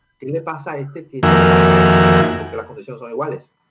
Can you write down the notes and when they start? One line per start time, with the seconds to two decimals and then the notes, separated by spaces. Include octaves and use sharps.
1.23 F2 D#3 A#3 F#4 E5 G#5